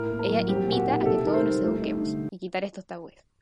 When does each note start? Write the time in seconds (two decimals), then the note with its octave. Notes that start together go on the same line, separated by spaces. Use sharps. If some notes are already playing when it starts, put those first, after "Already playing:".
Already playing: A2 A#4
0.11 A#3
0.19 A#4
0.29 F#3
0.49 C4 G4
0.68 A#2 F#4
0.77 G4
0.86 D#4
1.01 G4
1.05 C3 A4
1.24 D#3 A#4
1.34 C5
1.44 G3
1.63 A3
1.82 D#4
2.01 D3